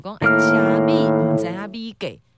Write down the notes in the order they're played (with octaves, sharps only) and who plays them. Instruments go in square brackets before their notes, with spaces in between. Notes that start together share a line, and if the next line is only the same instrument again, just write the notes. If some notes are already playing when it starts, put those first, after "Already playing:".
[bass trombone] A2 [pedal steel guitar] D#3 A#3 F6